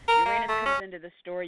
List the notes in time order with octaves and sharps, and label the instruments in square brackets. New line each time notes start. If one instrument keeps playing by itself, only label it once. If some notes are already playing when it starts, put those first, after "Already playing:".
[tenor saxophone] A#4
A#3
A3
C#4